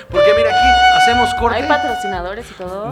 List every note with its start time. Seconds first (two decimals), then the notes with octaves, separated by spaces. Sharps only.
0.15 D5
0.51 F#5
1.58 F#5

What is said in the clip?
Porque mira, aquí hacemos corte. ¿Hay patrocinadores y todo?